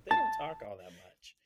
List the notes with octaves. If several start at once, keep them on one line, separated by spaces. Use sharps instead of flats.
A5